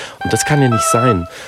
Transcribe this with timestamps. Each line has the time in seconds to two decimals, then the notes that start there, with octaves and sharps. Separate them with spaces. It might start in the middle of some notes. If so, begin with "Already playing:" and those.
0.21 G5
0.72 E5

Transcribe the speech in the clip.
Und das kann ja nicht sein.